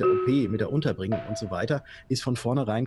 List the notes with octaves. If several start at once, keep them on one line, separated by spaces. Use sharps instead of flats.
F#4
E5